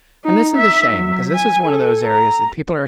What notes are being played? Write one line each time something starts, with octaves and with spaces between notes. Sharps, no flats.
D#4
E5
F#3
G#5
A4
A#5